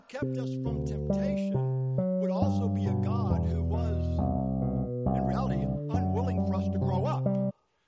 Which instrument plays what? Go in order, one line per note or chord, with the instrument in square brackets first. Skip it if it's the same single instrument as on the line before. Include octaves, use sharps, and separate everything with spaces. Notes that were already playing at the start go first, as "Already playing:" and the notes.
[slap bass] C3
D2
G3
C3
F#3
G2
B2
E2
B2
C2
B2
C2
D3
F#2
G3
C3
G3